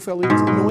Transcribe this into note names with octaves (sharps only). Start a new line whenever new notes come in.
B2
G#2
B2